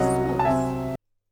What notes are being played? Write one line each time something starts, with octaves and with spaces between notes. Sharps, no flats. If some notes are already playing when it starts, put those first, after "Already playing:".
Already playing: C2 C3 F#3 C#4 D#5 F#5
A5
C3 F#3 C4 E5 G#5